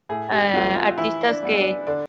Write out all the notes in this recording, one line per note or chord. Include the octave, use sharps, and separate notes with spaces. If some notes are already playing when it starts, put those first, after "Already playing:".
A2 G#4
G4
F3 A3 C4 F#4
F4
E3 E4
D4
G3 B3
D4
D3 D4